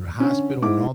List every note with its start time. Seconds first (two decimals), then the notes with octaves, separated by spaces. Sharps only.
0.20 D3 C#4
0.62 G#2 E4 D6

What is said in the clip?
to hospital and all